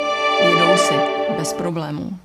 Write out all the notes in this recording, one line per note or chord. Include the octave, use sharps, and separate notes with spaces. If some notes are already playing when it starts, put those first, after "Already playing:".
Already playing: A3 D4 G4 D5 D6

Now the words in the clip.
jedou si bez problémů.